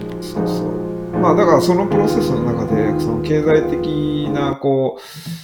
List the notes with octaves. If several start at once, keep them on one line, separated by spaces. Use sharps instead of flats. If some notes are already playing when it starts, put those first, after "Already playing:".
Already playing: A#2 F3 G#3 D#4 F#4
A#2 F3 G#3 D#4 F#4
A#2 F3 G#3 D#4 F#4
D#2 D#3 G#3 B3 F4
D#2 D#3 G#3 B3 F4
D#2 D#3 G#3 B3 F4
D#2 D#3 G#3 B3 F4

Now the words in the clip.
そうそう。まあだからそのプロセスの中で、その経済的なこう